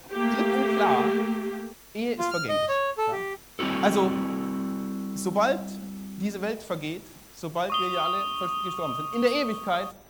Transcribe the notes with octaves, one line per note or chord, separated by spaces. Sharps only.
A3 A#3 G4
F4
F6
D#5
C#5
A4
G4
G3 C4 E4 F#4 A4
C#6 D#6 G7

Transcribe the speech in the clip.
klipp und klar, Ehe ist vergänglich. Also, sobald diese Welt vergeht, sobald wir ja alle gestorben sind, in der Ewigkeit